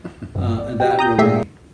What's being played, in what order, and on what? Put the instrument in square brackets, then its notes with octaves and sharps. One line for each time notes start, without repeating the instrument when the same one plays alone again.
[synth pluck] G#1 G2
[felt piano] D5
F#4 G4 G5
[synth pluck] A#5 D#6 G6
[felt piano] A#2 G#4 C7 [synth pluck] A3 G4 E5